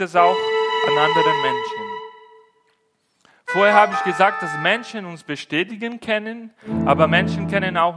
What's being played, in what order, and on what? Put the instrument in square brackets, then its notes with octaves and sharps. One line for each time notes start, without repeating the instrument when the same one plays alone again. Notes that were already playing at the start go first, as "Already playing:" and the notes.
[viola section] A4 B5
[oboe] B4
[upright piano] G#4 F5 C#6
[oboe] A4 [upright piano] G5 D#6
[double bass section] F2 D3 E3 A3